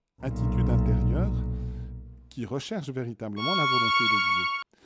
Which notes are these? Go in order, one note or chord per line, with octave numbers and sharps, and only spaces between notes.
B1 A#2
C#6 F6